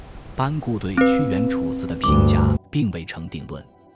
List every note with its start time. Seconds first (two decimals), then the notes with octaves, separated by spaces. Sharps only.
0.97 C4 B4
2.04 D2 G2 D6